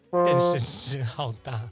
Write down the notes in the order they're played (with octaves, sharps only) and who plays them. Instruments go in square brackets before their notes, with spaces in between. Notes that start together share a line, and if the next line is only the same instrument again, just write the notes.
[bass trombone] F3